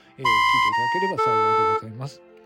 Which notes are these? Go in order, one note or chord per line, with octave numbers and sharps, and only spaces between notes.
B5 C6
A#5
A4